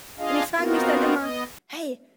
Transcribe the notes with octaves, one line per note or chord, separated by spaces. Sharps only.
D4 F4 G#4 D#5 F5
B3 C4 D#4 F4 F#4 A#4
B3 D#5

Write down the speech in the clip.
Und ich frage mich dann immer, hey,